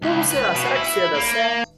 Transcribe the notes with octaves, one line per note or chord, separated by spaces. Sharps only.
C#2
B4
B2
E4
A#3